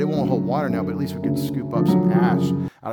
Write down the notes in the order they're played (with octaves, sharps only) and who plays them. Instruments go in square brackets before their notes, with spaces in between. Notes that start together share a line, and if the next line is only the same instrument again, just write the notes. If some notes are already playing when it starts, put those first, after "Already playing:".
Already playing: [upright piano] F#3
D2 C#3
F#2 D3
D2 C#3
D2 D3 F3
F#3
F3
F#2 C#3